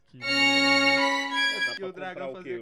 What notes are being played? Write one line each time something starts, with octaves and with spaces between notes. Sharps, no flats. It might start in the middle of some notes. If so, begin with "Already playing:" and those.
C#4 C#5 F6 A#6 C#7
B5 B6
G#6 D7